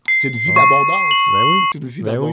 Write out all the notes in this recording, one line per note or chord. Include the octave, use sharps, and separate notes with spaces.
C7
C#6
F#7